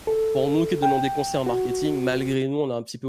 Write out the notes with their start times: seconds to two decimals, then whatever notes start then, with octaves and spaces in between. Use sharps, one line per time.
0.07 A4
0.82 G5
1.47 F#4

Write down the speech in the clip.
pour nous qui donnons des conseils en marketing, malgré nous, on a un petit peu